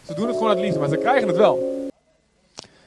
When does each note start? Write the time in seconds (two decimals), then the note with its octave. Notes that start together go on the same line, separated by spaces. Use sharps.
0.09 D5
0.24 D4 F#4 A4 E5
0.42 C5
0.52 C#5
0.61 D5
0.70 C#4 E4 G#4 D#5
0.82 C#5
0.92 C5
1.04 C#5
1.11 C5
1.15 C#4 F#4 A4 C#5
1.30 C5
1.45 C#5
1.61 C#4 F4 A4 D5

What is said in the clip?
Ze doen het gewoon uit liefde, maar ze krijgen het wel.